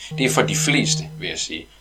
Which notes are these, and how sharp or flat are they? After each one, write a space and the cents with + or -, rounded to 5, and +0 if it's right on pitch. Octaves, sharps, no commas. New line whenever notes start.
D#3 +0